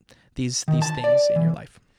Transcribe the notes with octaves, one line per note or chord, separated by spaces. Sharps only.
D#3
A5
D5
E3